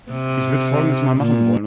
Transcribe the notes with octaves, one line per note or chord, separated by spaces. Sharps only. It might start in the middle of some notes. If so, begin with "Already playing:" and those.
C3
A#2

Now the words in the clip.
ich würde Folgendes mal machen wollen.